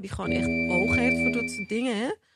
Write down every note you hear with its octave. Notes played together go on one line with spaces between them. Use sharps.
E2 D7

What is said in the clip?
die gewoon echt oog heeft voor dat soort dingen. Hè?